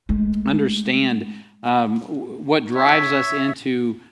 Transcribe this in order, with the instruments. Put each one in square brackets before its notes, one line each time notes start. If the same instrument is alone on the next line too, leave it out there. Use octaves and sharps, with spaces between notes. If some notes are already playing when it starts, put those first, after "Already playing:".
[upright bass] G#3 A3
[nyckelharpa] C#5 E5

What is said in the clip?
understand um, what drives us into